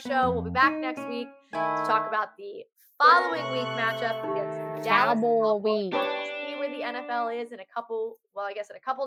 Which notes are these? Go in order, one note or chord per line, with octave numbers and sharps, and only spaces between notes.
B3
F2
D#4
C#4
D#3 A3 E4 G#5
C4 C#4 A#4 B4 F#5
C3 A3 C#6 F#6
D#3 D#4 G4
D4 G4 B4 C#5